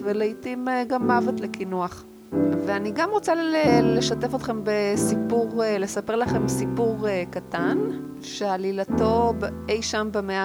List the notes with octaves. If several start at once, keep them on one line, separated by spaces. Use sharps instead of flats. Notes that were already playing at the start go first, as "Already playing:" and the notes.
Already playing: B2 G3 C4 G4
A2 F#3 A3
G2 E3 G3 D4
D2 D3 F#3 C4 E4
A2 E3 G3
C2 B2 F#3
D3 F#3 C4
E2 B2 A3 C4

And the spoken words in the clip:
ולעיתים אה, גם מוות לקינוח. ואני גם רוצה לשתף אתכם בסיפור, אה, לספר לכם סיפור אה, קטן, שעלילתו אי שם במאה